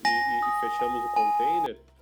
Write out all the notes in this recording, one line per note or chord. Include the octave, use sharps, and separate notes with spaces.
G#5 A#6
D#6
G#5
G#5